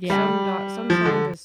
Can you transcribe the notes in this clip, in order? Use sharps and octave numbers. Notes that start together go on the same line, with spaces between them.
G3
F3
D3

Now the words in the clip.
Yeah. some do- some scientist